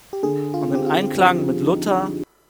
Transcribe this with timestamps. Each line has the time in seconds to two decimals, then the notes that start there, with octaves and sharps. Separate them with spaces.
0.13 G4
0.23 D3 G#4
0.54 F4
0.70 C4 G4
0.86 F4
1.16 F3
1.64 D#4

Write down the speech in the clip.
Und in Einklang mit Luther